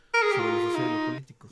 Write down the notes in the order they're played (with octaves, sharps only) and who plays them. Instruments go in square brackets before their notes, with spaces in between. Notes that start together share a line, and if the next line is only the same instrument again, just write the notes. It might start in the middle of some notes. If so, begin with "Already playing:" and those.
[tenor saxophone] A#4
G#4
G4
F4
D#4